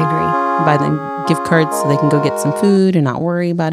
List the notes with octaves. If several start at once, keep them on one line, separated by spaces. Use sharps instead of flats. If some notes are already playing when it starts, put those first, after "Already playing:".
Already playing: F4 G#4
C#4
C#4
F4
G#3 A#4
F#4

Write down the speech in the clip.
agree. Buy them gift cards so they can go get some food and not worry about